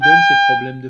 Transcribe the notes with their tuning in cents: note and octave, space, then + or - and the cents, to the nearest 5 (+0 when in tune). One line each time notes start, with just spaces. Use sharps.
G5 +35